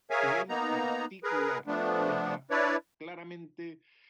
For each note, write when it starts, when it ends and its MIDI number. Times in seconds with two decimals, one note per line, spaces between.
0.10 0.42 68
0.10 0.42 70
0.10 0.42 73
0.10 0.42 76
0.10 0.42 77
0.10 0.42 80
0.49 1.06 58
0.49 1.06 59
0.49 1.06 63
0.49 1.06 82
1.24 1.58 68
1.24 1.58 70
1.24 1.58 71
1.67 2.34 53
1.67 2.34 57
1.67 2.34 59
1.67 2.34 62
2.51 2.76 62
2.51 2.76 64
2.51 2.76 71
2.51 2.76 73
2.51 2.76 74